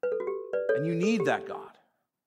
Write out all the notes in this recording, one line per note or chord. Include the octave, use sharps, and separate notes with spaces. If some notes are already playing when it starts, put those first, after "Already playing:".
B4
A4
F#4
G4
B4 D5
A4 C#5
A4
G4